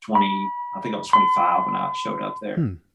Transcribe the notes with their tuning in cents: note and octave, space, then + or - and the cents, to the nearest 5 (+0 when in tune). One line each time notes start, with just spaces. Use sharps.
B5 -30
B5 +45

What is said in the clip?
20. I think I was 25 when I showed up there. Hmm.